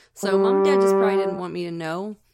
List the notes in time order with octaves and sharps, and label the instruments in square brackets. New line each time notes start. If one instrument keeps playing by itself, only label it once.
[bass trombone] G3